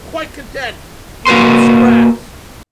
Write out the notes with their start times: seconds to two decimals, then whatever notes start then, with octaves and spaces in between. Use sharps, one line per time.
1.27 A#3 F#4 A#4 B4 C6